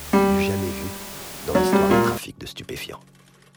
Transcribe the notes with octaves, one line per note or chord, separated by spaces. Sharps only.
G3
F#3
G3
A#2 A#3